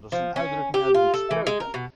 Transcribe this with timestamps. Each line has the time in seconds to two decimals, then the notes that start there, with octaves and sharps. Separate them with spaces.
0.12 F3
0.36 C#4
0.74 G4
0.94 F4
1.14 A4
1.31 E3
1.47 G#3
1.60 A#4
1.74 B2